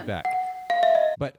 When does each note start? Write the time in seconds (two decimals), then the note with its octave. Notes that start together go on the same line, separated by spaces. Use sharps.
0.25 F#5
0.70 F5
0.83 E5
0.95 D#5